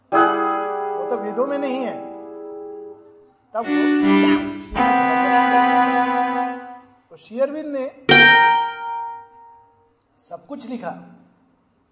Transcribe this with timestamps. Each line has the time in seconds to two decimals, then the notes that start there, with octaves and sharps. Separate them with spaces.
0.12 G3 E4 G#4 F#5
3.61 D4 F#4
4.02 G3 D4 E4
4.75 B3 C4
8.09 A#4 G5